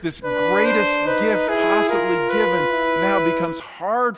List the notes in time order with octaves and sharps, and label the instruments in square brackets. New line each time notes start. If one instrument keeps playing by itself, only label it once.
[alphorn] D4 [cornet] B4
[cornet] C5
[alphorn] D#4 [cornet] B4
[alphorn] E4 [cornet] G#4
[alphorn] F4 [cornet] A#4
[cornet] B4
[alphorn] E4